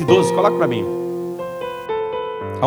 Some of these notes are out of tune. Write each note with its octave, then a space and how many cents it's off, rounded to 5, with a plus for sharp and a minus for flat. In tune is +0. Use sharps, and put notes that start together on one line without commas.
F3 +0 G4 +0 A#4 +35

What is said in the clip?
e 12, coloca para mim. Há